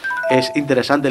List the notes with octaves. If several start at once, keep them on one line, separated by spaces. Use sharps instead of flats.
G6
B5
F#6
E5
A5